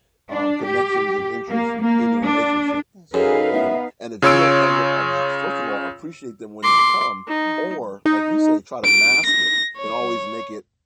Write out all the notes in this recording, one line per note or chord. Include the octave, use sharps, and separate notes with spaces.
D4
G4
A#3
A#3
D4
F#2 D#4 G#4 A4 B4 F5
B3 E5
C#3 F4 C#5 C6 E6 D7
C6 D6
D#4
D#4
D7
A#6
C#5